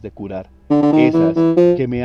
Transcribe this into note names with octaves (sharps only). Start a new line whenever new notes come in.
D3
D3
D#3
E3
E3
F3